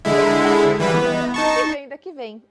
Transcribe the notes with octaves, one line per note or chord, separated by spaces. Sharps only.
D3 G#3 E4
E3 G3 B4
B3
D#4 A5 C#6